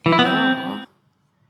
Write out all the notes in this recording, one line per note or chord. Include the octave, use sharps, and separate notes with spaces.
E3
E4
B3
C4